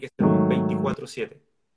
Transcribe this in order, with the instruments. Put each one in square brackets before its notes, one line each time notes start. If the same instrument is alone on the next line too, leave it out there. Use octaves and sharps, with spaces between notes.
[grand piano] G#2 D#3 F#3 A3